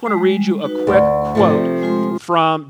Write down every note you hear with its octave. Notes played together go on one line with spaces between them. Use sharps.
G3 G#3
D#4 F#4 B4
D2 D5
C3 F3 A3
G#3 F4 C6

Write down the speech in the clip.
want to read you a quick quote from